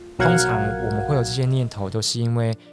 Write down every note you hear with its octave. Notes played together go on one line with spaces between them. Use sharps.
B1 F#3 A#4 F5 F#5 G#6